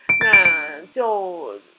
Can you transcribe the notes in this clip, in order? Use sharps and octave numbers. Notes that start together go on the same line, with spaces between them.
D7
A6
D7
D7